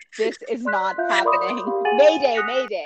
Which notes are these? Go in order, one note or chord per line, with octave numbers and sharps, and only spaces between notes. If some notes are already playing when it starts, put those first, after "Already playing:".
D5 C6 F#6 B6
F4 E5 F5 G6
A#4 D5 B5 C6 D6 D#6
G4 F5
G#4 F#5 G#5 A6 D#7 F#7
D#6 F#6 A#6 B6 C#7 F7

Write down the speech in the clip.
this is not happening. Mayday, Mayday.